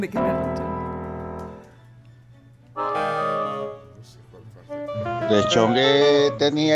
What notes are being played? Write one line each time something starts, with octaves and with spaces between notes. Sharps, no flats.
E1 C4 E5 B5
C4 D#4 G#4 D5 G#5 E6
D#3 G#3 F5 G5 G#5
G#3 C#5 D#5
C#3
D4
D5
F4
E4
D#5
F3
F#5
A4
D4
C#5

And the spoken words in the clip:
de quitar la chonga. Deschongue tenía